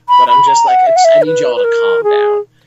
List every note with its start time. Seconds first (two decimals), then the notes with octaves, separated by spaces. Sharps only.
0.09 B5
0.28 B5
0.48 A#5
0.68 F#5
0.87 E5
0.96 F#5
1.04 E5
1.22 A#4
1.26 B4
1.56 B4
1.64 A#4
2.04 G#4